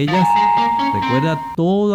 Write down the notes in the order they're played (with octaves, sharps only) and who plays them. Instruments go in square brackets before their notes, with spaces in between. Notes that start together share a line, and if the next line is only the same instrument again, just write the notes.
[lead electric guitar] F3
[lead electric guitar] F#3 [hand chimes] A#5
[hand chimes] G#5
A#5
[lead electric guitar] G#3
A#3
C#4
C4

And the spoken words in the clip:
ellas, recuerda todo